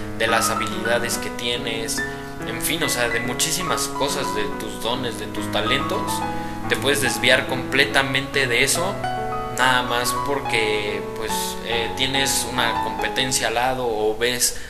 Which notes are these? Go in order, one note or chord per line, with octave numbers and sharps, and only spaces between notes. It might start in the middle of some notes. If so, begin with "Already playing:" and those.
Already playing: G#2 A3
G#2 D#6
E6
D#6
E6
F#3
F#6
B3
C#3
C#3 A6
E3
C#4 B6
B6
C#3
C#6
C#3 D#6
B5
F#3
B5
B3
G#2
G#2
D#6
E3 C#6
B5
A5
B3 G#5
A2
A2 G#5
E3
C#4
B2
B2 E5
F#5
A3
D#6
C#4 D#6
C#6
B2 C#6
B5
B2 G#5
A3
F#3 A5
F#2 G#5
B3 G#5
D#3 A5
B5
A5
G#3 G#5